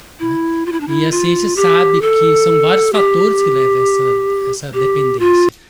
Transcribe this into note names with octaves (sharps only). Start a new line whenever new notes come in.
E4
F4
E4
D4
E4
F4
G4
A4
G4
G4
F4